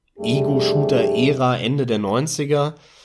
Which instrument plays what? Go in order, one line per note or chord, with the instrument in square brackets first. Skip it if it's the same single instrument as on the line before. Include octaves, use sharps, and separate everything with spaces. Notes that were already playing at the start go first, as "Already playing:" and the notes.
[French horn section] F2 G3 A3 D4 G4 G#4